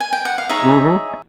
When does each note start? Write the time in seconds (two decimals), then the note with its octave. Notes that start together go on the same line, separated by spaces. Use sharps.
0.00 G#5
0.13 G5
0.25 F#5
0.38 F5
0.49 D#4 G#4 C#5 E5